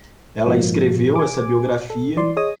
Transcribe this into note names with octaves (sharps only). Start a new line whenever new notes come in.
G#2 F3 A#3
G#5 D6
A4
E3 D5 C6
G#4 C#5 D#5 G#5 D#6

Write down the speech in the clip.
Ela escreveu essa biografia